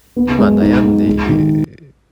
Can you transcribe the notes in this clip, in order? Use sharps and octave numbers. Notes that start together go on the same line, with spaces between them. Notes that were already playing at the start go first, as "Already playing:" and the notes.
B3
G#3
D#4
G#3
G#3
D#3